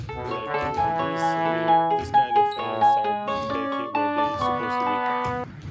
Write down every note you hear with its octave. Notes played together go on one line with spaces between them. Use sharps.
A4
B2
C#5
D3
A4
E3 G#5
C#5
G#5
A4
G#5
G#4
G#5
G#4
A2 C#5
G#5
G#3 G#4
C#5
C#4 D5
C#6
D4 A5
D5
B3 C#6
D5
A5
D5